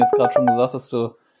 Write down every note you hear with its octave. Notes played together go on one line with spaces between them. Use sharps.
F#5
G#4
F#5
D5
F#5